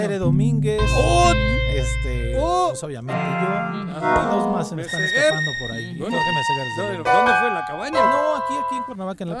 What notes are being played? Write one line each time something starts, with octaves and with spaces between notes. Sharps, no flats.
D1 D3 B3
A1 A2 C3 C5
D3 F3 F4 G4 D#5 F5
B2 D#4 F#4 B4 E5 F5
G#3 A#3 B3
A#6
A#5
B4 D5 F#5
F#5 G#5 D6 F#6 G6
C5 E5 B5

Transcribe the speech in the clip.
Tere Domínguez. ¡Oh! Este, Oh. pues obviamente yo. Ajá. Y dos más se me están Meseguer. escapando por ahí. Y Bueno, Jorge Meseguer, desde ¿dónde, dónde fue? ¿En la cabaña? No, aquí, aquí en Cuernavaca, en la Ah.